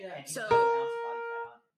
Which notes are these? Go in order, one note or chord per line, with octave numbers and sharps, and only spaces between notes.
A#4